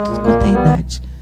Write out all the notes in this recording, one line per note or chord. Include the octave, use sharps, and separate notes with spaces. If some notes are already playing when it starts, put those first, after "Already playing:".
Already playing: G#3
A#2
A#2 A#3
G3
G3 B3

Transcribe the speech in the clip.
tudo quanto é idade